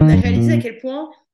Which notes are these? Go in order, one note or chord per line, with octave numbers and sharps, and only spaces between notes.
D#3
F#2
F#2
A#2